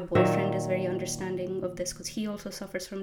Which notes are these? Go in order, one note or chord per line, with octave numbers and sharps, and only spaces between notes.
A#2 D#3 F#3 E5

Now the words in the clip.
boyfriend is very understanding of this because he also suffers from